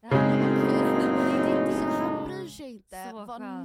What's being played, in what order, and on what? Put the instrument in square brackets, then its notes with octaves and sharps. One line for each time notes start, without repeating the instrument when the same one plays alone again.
[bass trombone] F#1 [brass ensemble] F#2 A2 D#4 [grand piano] C#3 G#3 [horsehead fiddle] C4